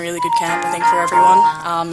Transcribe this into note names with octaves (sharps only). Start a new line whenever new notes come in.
B5
A#5
A5
F3 A#3 D4 F4 G#5
G#5
A5
F3 A#3 D4 F4 A#5
B5
C6
A1 G#2 D#3 A#5
D#3